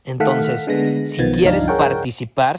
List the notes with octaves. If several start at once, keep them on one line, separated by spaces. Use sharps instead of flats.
D#3 A3 A4 F5 F#5 B6
D3 G#3 B3 A#6
B1 D#3 F3 B3 G#6 A6
C#2 G2 F3 D4 D#4 F5
G#4 A#4 C#5 F#5 G5